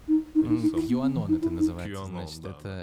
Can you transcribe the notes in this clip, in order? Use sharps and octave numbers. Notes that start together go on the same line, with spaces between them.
D#4
D#4
D#4
D#4
E4
B3
C4
E3
D#4
E4
D#4